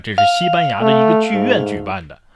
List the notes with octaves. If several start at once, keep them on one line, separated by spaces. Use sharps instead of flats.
F5
A3
G#2